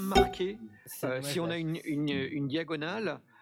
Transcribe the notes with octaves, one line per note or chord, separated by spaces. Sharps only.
G4 F#5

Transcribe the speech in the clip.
marquée Euh, si on a une, une, une diagonale,